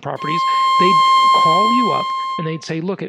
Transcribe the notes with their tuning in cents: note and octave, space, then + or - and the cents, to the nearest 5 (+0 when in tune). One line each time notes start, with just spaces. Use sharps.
C6 +20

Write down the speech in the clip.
properties, they'd call you up and they'd say, "Look,